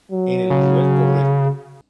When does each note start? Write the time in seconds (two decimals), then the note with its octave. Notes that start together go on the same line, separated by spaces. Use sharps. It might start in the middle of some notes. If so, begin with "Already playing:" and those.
0.12 F#3
0.50 C#3